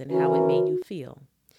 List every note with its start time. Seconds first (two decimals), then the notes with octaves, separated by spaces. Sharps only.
0.10 E3 C#4 F#4 A#4